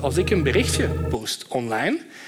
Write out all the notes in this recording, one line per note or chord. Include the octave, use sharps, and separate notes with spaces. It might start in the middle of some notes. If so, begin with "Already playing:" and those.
Already playing: E2 C3 D#3
G#4
G#4
A4
G#4
A4